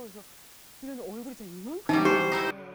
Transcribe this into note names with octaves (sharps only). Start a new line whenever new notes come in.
E3 F#3 G3 D#4
G4 C5
D#4 E4 C5